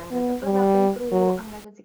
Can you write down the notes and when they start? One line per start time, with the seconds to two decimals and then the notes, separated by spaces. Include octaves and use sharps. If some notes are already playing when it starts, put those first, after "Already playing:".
0.11 B3
0.44 G3
1.12 F#3